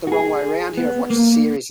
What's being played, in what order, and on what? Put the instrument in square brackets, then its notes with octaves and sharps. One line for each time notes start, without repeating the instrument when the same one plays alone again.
[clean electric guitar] F#4
G#4
B3
A#3